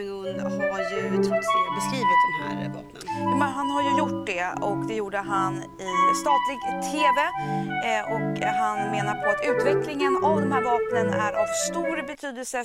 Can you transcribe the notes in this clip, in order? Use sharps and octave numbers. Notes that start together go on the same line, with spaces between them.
B2 G3 C#4 C#5
C#5
D5
E5
B2 G3 C#4 A4
G4
E5
C#6
C#3 G3 D4 B5
B5
C#3 G3 D4
A2 G3 C#4 E4 A5
B5
B5
A2 G3 C#4 E4
C#3 F#3 C#4 E4
C#3 F#3 C#4 E4
B5
F#3 C#4 E4 C#6
B5
F#3 C#4 E4 G5
B5
D3 G3 C#4 E4 G5
F#5
D3 G3 C#4 E4 E5
F#5
C#3 F#3 B3 E4 G5
F#5
D5
C#3 F#3 B3 E4 B4
A4
G4
F#4
A2 E3 G3 G4
A4
A4
A4
A2 E3 G3 B4
C#5
E5
F#3 C#4 E4 D5
C#5